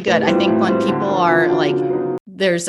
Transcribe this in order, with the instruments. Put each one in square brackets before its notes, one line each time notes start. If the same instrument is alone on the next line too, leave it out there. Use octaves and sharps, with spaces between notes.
[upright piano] A2 [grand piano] B4
[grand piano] G4
[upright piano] E3 G3 C4 [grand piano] F4
[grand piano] F#4
[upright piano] A2
E3 G3 C4
D3
F3 A#3 D4
[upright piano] D3 [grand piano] F4
[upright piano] F3 A#3 D4 [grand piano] F#4
[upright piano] C#3
F#3 B3 D#4